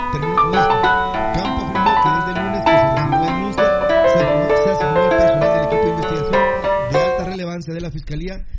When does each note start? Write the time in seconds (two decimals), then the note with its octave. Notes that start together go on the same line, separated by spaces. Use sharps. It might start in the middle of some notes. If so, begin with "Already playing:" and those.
Already playing: B3
0.22 A4
0.37 D6
0.53 F#3 G5
0.70 A5
0.83 F#4 B5
1.14 A2
1.45 C4
1.75 F#3 B5
1.86 A5
1.97 B5
2.05 F#4
2.35 A2
2.66 E4 A5
2.96 D3
3.12 G5
3.28 C4
3.58 F#3 D5
3.81 D5
3.89 E4
4.04 C5
4.19 D3
4.27 D5
4.49 A4 D5
4.80 F#3
4.96 C5
5.11 E4
5.41 A3 D5
5.72 A4
6.02 F#3
6.33 G3 C5
6.64 G3 D5
6.94 F#4 C5